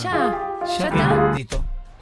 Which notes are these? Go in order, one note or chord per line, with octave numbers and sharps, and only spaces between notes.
F4 G#4
G4
F4
D2 D3 G3 G4
F4 G#4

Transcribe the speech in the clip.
¿Ya ¿Ya está? Listo.